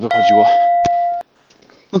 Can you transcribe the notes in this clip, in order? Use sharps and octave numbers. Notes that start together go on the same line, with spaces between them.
F5